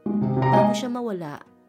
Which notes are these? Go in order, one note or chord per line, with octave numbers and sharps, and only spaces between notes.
G#3
C3
C3
A#5
G#3 D#5 G#5